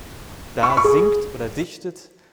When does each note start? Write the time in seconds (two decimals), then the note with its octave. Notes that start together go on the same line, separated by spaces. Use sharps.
0.63 C#6
0.70 B5
0.77 C#6
0.84 G#4